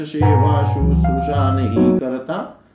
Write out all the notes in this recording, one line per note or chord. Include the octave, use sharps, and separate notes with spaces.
G2 A#2 B4 F#5 G#5 A#5
C#2 E3 F#3
F5
G2 E6
F#3 A#3 D#4 F#4 C#5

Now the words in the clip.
सेवा शुश्रूषा नहीं करता,